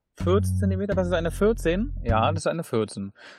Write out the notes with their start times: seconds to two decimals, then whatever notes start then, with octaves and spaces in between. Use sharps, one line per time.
0.20 F#2
0.92 F1
2.09 G2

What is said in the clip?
14 Zentimeter, das ist eine 14. Ja, das ist eine 14.